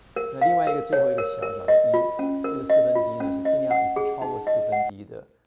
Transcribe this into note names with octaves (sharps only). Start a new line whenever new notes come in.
A#4
F5
A#4
C#5
A#4
A#4
D#5
F4
C#4
A#4
D#5
F4
C#4
D#5
F#5
G#4
D#4
D#5
F#5